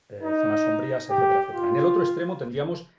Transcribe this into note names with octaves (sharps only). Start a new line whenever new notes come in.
D#4
G4
F4